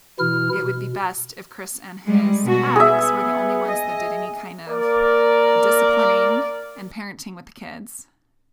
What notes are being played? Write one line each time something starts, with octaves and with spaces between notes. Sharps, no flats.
B2 E3 E4 F6
B2
G3 G#3
B2 B3 F#4
B3 G#4 E5
D#5
A#3 A#4 D5